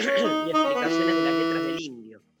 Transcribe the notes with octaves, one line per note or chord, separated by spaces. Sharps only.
C#4
D#4
D#4
C#4
B3
E3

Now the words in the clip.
y explicaciones de las letras del indio.